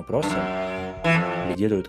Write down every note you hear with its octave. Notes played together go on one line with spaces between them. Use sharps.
G2
F#2
E3
F2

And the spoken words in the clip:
опросам лидирует